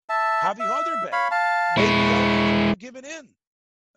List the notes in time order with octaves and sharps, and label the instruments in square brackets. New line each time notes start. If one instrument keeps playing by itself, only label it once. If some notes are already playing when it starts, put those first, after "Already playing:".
[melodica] E5 A5
E5
C#5 F5 B5
F5 A5
[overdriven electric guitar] G#3 E4 [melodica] C#6